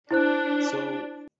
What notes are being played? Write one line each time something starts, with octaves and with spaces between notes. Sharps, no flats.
D4 E4 C5 F#6